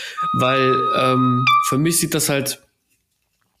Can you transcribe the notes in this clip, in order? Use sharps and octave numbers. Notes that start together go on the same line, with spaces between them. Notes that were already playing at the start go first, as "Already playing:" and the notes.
D#6
D6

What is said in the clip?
weil ähm, für mich sieht das halt